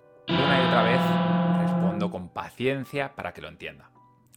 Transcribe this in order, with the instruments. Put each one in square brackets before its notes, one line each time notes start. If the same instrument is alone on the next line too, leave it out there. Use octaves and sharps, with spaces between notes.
[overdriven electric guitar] F3 E4